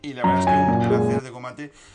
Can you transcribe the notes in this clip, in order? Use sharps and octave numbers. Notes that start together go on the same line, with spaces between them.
F#2 A#5
F#3 G#5
A#2
G#3